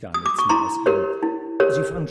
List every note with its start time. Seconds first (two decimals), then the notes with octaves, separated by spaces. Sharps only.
0.14 D#6
0.26 D6
0.39 C#6
0.49 E4 A#5 C6
0.86 G4 A#4 C#5
1.23 E4
1.60 G4 A#4 C#5